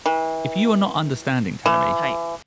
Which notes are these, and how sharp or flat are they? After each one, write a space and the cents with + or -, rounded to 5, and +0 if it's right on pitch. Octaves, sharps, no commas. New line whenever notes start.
E3 -35
E3 +30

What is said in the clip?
If you are not understanding, Terumi, はい。